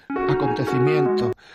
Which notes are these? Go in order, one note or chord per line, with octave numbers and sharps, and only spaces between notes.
C#4
F#4
D#4
G#4
D#4
C#4 F#4
B3
G#3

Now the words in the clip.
acontecimientos